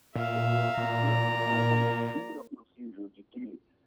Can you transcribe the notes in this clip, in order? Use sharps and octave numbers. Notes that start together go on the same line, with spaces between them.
A#2 E5 F5
A#2 D5 A#5
A#3 A#4